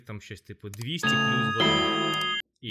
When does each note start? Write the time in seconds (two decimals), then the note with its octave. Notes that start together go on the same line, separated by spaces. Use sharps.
1.03 C#3 A3 A4 D#6 G#6 F7
1.60 G#1 G3 A3 E4 C7 G7